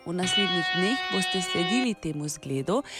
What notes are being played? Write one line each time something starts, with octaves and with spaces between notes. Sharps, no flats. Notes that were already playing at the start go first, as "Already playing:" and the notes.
F#4